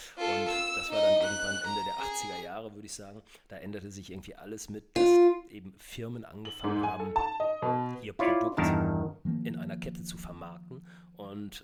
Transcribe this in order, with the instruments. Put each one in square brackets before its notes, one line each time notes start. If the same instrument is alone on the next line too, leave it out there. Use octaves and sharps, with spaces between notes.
[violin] F4 A4
E6
D#4 D#5
F#6
A#5
G#4
[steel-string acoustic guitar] F4
[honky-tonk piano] F#7
G#2
G#5
A4
A5
D#5
B2
[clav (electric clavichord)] E4 F4 C#5 D5
E2 G2 D#3 A#4 A5
[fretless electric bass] D#3 F3 A#3